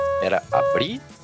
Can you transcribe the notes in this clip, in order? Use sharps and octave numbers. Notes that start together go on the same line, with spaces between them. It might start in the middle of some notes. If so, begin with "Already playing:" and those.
Already playing: C#5
C#5